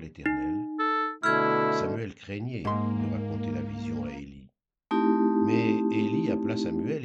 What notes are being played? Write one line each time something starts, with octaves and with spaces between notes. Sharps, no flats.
D#4
A4
B2 D3 A3 E4 F6 G#6
G#2 A#3 C6
A3 C4 D#4 E4 G4